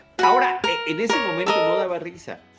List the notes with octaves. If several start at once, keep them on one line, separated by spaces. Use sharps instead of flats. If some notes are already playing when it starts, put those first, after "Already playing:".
F#4 F#5 B5
A#4
A#4 C#5
A4 A#4 D#5